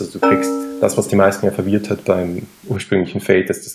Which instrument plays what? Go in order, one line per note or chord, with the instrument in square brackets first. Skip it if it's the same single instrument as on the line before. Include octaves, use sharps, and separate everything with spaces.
[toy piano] C#4 A#4 D5 G#5 A#5 E6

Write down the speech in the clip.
Also du kriegst das, was die meisten ja verwirrt hat beim ursprünglichen Fate, ist, dass